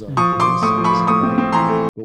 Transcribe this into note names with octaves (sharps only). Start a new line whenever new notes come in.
F3 C#6 D#6
F3
C6 D6
F3
A2 C#6 D#6
F3
B5 C#6
F3
A2 C#6 D#6
C4
C4
E3 A#5 C6
A3